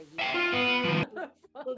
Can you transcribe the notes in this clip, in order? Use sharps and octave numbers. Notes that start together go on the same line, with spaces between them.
E5 G5
F4
B3
D#3 F3